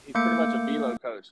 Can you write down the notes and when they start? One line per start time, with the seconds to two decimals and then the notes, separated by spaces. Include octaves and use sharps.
0.15 A3 A#3 D6 G6 C#7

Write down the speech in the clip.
He's pretty much a velo coach.